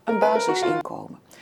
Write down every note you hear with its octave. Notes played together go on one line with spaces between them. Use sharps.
A#4
B4
A#4
F#4
F4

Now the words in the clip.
Een basisinkomen.